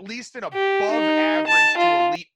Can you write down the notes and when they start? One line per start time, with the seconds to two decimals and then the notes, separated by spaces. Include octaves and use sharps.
0.54 G4
0.91 D#4
1.47 A5
1.78 F4